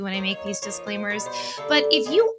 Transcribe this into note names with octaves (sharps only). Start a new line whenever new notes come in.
F#3 A#3 D#4 C5
C#5
C#5
F3 A#3 D#4 C#5
C5
B2 G3 B3 B4
C5
B4
D3 G3 A#3 D4 A4
D3 F3 G#3 B3 G#4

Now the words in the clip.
when I make these disclaimers. But if you